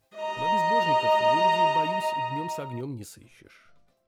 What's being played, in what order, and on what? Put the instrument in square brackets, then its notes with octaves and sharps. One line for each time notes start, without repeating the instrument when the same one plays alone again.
[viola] D#5 A#5